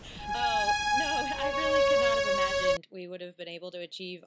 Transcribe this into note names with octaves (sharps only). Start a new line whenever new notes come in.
G#5
C#5